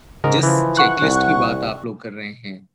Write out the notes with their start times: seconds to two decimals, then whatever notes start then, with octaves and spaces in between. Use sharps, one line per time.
0.24 G#2 C#3 A#4 D#5
0.43 E3 F3
0.77 F#5 C#6 F#6
1.02 C2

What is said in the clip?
जिस चेकलिस्ट की बात आप लोग कर रहे हैं